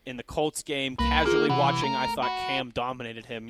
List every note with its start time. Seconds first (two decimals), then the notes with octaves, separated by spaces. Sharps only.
0.99 C2 A#3 B4 A#6
1.25 A#3 F4 G#4
1.49 C3 E3 F#5
1.84 A3 A#4
2.22 F#4 B5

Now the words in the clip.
in the Colts game? Casually watching, I thought Cam dominated him.